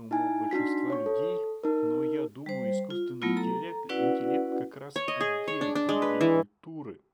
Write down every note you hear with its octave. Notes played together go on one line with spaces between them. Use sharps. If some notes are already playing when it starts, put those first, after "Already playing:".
D#4 E4 G#5
D4 D#4 F#4 B6
C#5 C#6
A4
D#4 A#4
G3 C5
F4
F#3 A3 B3 E4 F4
A4 A#5
C#4 E4 F#4 B4 D5 F#5
C#5
D#5
G#4
C#5
D4
D4
G#3
B4
E3